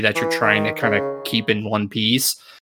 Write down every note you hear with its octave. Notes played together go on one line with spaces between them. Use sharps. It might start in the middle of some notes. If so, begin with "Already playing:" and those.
E3
D#3
C#3